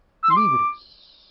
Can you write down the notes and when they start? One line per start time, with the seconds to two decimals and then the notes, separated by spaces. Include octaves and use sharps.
0.23 E6
0.30 C6
0.37 D6